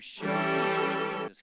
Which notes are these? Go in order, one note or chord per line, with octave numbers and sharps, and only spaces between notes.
E3 G3 C#4 A4